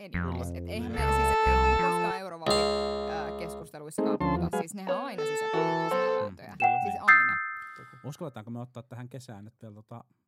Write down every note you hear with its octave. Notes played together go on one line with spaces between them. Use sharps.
F2
C#2 A4
C2
F3
C#2 F5
G#3 A3 C4 D#4
D2 F3 C#4 A5 C6
E2 F3
F#3 G#3 B4 F5 G#5
B3 C#5 B5
A4
E3 F#4 A#4
F#3 B3 C5
F#5 G5 E7
D#6 E6 G6 A6 C7